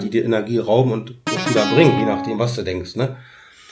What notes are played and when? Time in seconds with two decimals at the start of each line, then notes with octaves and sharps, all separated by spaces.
1.27 D#4
1.36 F#3
1.46 D#4
1.56 C#4